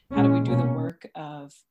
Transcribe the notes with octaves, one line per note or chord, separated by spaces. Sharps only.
A#2 G#3 C#4
B2 A#3 C#4